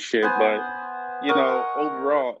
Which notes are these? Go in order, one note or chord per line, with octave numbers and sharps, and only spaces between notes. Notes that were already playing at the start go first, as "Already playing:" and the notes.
B3 C5 G#5
A#4 D#5 F#5 C#6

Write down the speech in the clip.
shit, but you know, overall,